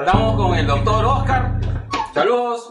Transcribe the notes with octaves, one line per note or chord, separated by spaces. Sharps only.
E1 A2 G3 C#4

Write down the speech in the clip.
Estamos con el doctor Oscar. Saludos.